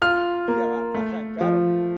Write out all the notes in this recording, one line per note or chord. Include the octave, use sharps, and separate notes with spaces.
F4 F6
A#3
A3
F3